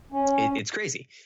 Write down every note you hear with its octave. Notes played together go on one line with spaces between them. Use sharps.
C#4